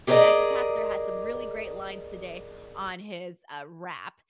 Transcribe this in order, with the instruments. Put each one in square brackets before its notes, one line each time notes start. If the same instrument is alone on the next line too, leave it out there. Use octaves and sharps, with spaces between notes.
[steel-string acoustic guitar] G4 G#4 A#4 B4 D5 D#5